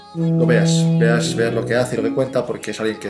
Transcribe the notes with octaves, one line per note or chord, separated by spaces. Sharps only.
E3
B1
C#4